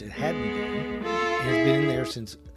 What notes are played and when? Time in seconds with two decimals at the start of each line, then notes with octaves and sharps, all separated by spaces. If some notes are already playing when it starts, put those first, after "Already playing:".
0.15 G#3 B3
1.02 F4 A4
1.45 E4 G#4